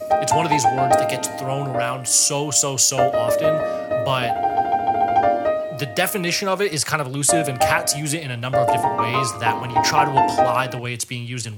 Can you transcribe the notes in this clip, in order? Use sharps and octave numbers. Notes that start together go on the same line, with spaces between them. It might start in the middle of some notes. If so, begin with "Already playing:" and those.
Already playing: D#5
D#5 G5
F5 A5
A5
G5
F5
D#5 G5
D5 F5
D5 F5
D#5
D5
D#5
D#5
D#5
F5
G5
F5
G5
F5
G5
F5
G5
F5
G5
F5
G5
F5
G5
D5 F5
D#5
D5 F5
D#5 G5
D5 F5
F5 A5
G5 A#5
A#5 D6
C6 D#6
G5 A#5
G5 A#5
G5 A#5
F5 A5
D#5 G5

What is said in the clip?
it's one of these words that gets thrown around so so so often but the definition of it is kind of elusive and cats use it in a number of different ways that when you try to apply the way it's being used in